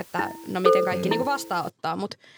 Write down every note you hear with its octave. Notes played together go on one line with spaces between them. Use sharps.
E4
A4 C5
E4